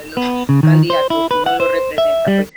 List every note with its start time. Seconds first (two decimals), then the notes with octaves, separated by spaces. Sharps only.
0.17 B3
0.49 C#3
0.63 D#3
0.90 C5
1.10 E4
1.31 B4
1.46 F#5
1.60 C5
1.98 E5
2.28 G3